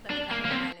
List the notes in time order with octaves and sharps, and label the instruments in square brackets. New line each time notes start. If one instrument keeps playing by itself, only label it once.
[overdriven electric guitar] D4
A#3
A#3
C4